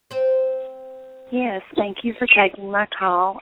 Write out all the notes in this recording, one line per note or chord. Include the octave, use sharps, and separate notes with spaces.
C4 C5